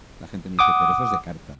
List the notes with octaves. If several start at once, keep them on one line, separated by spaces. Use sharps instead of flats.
F#5 D6 D#6